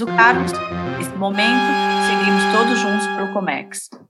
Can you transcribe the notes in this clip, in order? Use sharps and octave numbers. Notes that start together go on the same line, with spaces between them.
F3
F#3
F2
D#5
F2
C3
G3 G#5